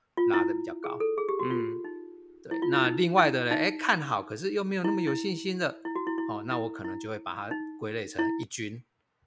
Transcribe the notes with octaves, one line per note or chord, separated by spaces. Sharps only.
F4
E4
G#4
A4
G#4
G4
F#4
F4
D#4
E4
F4
E4
D#4
E4
D#4
E4
E4
E4
F#4
E4
E4
E4
E4
D#4
E4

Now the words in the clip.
拉得比较高。嗯。对，那另外的呢，哎，看好可是又没有那么有信心的，哦，那我可能就会把它归类成一军，